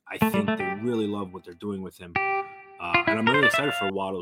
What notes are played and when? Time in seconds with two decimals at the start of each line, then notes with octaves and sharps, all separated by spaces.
0.22 A3
0.34 G3
0.48 A3
0.60 G4
2.16 G4
2.94 F4
3.07 E4
3.27 A#4
3.34 C5
3.43 D5
3.54 E5
3.63 F5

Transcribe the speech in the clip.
I think they really love what they're doing with him. Uh, and I'm really excited for Waddle.